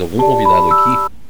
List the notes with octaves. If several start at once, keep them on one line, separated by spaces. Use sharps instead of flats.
G4 D5 A5
B5
E6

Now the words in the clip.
algum convidado aqui,